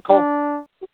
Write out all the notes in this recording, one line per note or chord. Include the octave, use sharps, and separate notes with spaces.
D4